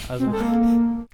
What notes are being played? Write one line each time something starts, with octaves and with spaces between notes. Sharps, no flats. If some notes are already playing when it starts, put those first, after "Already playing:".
C4
G#3
A4
A#3